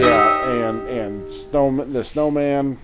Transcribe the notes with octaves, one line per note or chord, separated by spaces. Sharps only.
D#4 G4 E5 D#6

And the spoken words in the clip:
Yeah, and and snowman, the snowman,